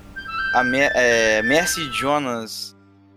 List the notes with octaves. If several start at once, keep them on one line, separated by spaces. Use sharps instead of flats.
G6
E6
G6
A6
A6
G6
A6
A6
G6
E6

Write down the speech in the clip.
a Mer é, Mercy Jonas,